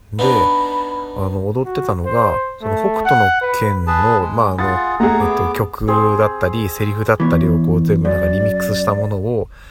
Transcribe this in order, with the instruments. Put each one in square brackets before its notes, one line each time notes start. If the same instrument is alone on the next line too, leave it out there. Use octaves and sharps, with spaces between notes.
[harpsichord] B3 D4 D#4 [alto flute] B5
[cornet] F#4
C5
A3
F#5
B4
[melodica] G#4 B4 A5
G#3
[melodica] F4 G#4 F#5 [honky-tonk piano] A6
[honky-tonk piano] A3 G#4 [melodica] F#5 A#5
[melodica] B3 D6
[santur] C4 G#4 C5
[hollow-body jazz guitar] E3 B3 C#5
[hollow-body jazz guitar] F#2 [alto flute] D5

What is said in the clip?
であの踊ってたのがその北斗の拳の,、まああのえっと、曲だったりセリフだったりをこう全部なんかリミックスしたものを、